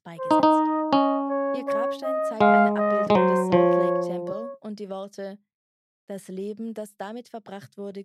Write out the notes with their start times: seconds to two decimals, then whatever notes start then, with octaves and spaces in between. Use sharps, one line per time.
0.18 C5
0.31 D#4
0.43 D#4
0.56 D#5
0.93 C#4 D#5
1.29 C#5
1.67 C#5
2.04 D#5
2.41 G#3 F5
2.78 D#5
3.10 G#3
3.15 F#3 C5
3.52 F3 C#5
4.26 C#5